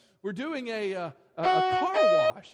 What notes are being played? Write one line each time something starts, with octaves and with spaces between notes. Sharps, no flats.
F#4
D#5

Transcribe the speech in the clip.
we're doing a, uh, a, a car wash.